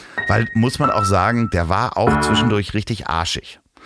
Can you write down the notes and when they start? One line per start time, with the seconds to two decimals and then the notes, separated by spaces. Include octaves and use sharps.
0.18 A#6
0.84 E6
2.07 D2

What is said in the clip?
Weil, muss man auch sagen, der war auch zwischendurch richtig arschig.